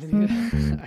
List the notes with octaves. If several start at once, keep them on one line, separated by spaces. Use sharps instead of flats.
G#3
A#3
D2